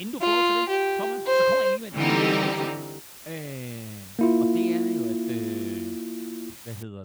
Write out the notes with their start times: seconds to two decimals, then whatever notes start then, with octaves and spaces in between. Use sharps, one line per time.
0.21 F4
0.69 G4
1.26 C5
1.95 D3 E3 G3 C4 D#4 G4
4.19 A#3 E4 F4